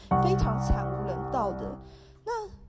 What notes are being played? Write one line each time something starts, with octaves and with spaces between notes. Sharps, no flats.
C2 F#5 C#6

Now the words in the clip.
非常惨无人道的。那